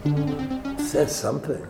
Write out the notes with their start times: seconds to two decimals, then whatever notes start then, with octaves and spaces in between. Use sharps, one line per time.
0.05 D3 D4
0.17 C#4
0.27 C4
0.39 C4
0.50 C4
0.65 C#4
0.79 D4
0.94 D#4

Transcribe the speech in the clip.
says something.